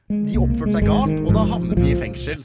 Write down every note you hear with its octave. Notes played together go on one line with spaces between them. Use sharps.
G#3
C2 C3 A#3
A#3
G#3
G#1 G#2 G#3
D#3
G#1 G#2 F3
G#3
C2 A#2 F3